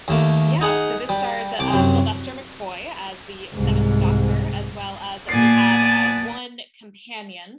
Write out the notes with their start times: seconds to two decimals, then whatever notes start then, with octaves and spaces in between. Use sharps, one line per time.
0.08 D#2 A3 A#3
0.61 D#4 G#4 F#5
1.09 G3
1.59 C2 D6
1.71 C2 F#2
3.53 C2 G#2
5.29 A#2 B3 D5 G#5 A5 C7